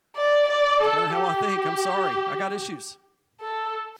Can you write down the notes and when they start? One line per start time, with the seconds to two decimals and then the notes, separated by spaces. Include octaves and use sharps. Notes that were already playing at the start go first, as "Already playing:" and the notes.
0.16 D5
0.48 D5
0.81 A4
1.14 G4
3.41 A4